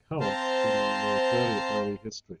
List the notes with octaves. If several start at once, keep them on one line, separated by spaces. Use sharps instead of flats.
C4 C5 F5 A5 A#5 C6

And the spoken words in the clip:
current in the very early history.